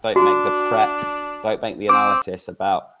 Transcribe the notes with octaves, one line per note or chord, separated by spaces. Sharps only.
D4 F#4
C4 D6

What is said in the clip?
Don't make the prep. Don't make the analysis about